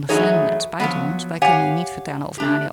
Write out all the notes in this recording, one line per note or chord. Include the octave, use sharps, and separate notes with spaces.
E3 F#3 A3 D#4 G#4 C#5
F3 F#3 B3
G4 C#5 F5 F#5 G#5
A3 D4 G4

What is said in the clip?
de Ven, het spijt ons... wij kunnen u niet vertellen of Nadia